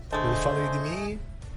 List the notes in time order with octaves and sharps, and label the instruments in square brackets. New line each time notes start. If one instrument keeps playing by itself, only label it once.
[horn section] D3 [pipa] G#3 A3 [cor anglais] C5 [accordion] D#5 G#5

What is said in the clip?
eu falei de mim,